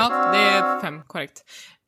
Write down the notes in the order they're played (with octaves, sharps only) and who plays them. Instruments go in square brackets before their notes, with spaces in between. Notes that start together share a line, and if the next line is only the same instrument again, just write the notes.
[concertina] C4 D4 F#4 C#5 F5 E6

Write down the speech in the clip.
Ja, det är fem, korrekt.